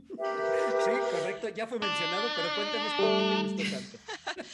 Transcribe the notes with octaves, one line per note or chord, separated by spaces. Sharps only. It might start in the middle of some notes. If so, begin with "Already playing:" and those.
G4 A#4 B4 E5
D4
G3 A3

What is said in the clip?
Sí, correcto, ya fue mencionado, pero cuéntanos por qué te gustó tanto.